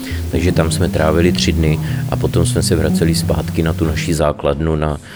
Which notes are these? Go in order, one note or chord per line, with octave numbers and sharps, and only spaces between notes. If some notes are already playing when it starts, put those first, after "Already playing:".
Already playing: C4
E2
F#2 C4
E3
F#2 D#3
G2
G2
B2 F#3
E2
E2 D#3
B2
B2
B2
G2
G2
F#3
F#2 E3
F#2
F#2
F#2
G2 D#3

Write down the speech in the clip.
Takže tam jsme trávili tři dny a potom jsme se vraceli zpátky na tu naši základnu, na,